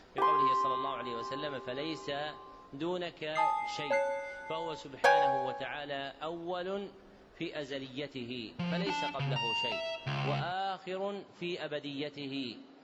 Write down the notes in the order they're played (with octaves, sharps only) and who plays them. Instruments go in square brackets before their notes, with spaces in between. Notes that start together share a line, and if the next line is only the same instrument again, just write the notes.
[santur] G4 G#5 C6
[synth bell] G#5 A5 D#6 C7
C#5 A5 F#6 C7
[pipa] B4 C#5 G5 G#5
[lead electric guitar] F3
D4 A5
C#3
A#5
E5
C#2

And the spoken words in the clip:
بقوله صلى الله عليه وسلم فليس دونك شيء. فهو سبحانه وتعالى أول في أزليته فليس قبله شيء. وآخر في أبديته